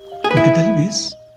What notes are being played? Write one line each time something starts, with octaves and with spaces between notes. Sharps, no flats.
G#4
B4
E4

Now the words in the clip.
Porque tal vez